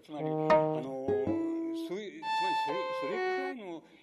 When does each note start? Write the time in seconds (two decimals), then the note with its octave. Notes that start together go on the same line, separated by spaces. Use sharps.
0.20 D#3
0.50 D#4
1.08 G#4
1.27 E4
2.24 A5
2.71 C5
3.14 F#4